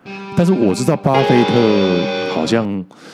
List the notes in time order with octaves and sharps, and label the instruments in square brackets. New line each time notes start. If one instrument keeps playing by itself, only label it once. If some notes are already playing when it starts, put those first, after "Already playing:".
[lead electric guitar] G3
[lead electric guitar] G3 [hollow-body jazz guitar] G#4 [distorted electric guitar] A#4 C#5
[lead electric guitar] F2 C#3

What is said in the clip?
但是我知道巴菲特好像